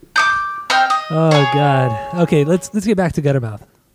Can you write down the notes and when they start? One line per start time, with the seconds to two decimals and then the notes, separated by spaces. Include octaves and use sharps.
0.16 D6 D#6 G6
0.70 C4 D#5 G5 F6
0.90 D#5
1.31 G#4 C#5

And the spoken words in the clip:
Oh God. Okay, let's let's get back to Guttermouth.